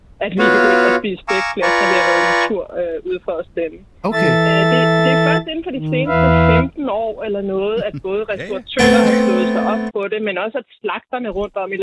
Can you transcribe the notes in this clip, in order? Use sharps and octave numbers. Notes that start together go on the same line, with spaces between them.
B3 F4 F#4 C#5 F5
F5 G#5 A#5 C#6 D6 E6
F4 B4 D5 G#5 A#5 C#6
E3 A4 E5 A6
D#3
E2 E3 B4 E5 F5
A3 B3 C4